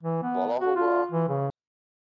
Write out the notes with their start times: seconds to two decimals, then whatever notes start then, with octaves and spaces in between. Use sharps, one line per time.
0.03 E3
0.22 B3
0.61 F#4
0.76 F4
1.12 E3
1.29 C#3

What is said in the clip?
valahova,